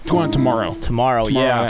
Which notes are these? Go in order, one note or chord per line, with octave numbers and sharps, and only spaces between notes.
G#2 D#4
D#4
E4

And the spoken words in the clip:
It's going on tomorrow. Tomorrow, tomorrow yeah.